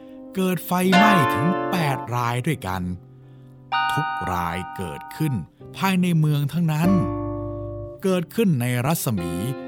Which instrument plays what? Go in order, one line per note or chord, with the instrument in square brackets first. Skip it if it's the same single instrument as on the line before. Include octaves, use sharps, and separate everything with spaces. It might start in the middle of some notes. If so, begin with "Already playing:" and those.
[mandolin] D4 F4 A4 C#5
[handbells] G5 A#5 D#6 F#6
[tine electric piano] A1 G#2 [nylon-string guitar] D4 [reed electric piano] F4 D5 C#6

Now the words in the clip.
เกิดไฟไหม้ถึง 8 รายด้วยกัน ทุกรายเกิดขึ้นภายในเมืองทั้งนั้นเกิดขึ้นในรัศมี